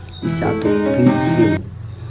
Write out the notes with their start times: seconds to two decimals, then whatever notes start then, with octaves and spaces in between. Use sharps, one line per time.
0.24 E3 E4
0.45 A3
0.65 G#3 D#4
0.86 C#4
1.06 C3 D#4
1.27 E3